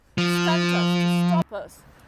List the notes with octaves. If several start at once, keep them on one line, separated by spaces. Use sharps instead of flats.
F3